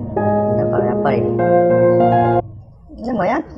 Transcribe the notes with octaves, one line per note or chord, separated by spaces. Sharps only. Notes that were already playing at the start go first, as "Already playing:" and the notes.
Already playing: G#2
G#3 D#5 G#5
A#2
G#3
A#2
F3 C5 F5
A#2 C5
A#2 F5
G#5
C5 F5